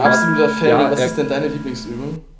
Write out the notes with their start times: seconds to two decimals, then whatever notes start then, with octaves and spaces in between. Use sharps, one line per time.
0.05 A3 B5 F6 G#6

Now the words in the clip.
Absoluter Favorite. Ja, Was er- ist denn deine Lieblingsübung?